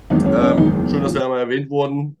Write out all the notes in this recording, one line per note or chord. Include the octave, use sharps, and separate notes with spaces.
F#1 E2 D#3 G#3 D#4
C#4
C#4
F#1 E2 D#3 G#3 D#4
A#2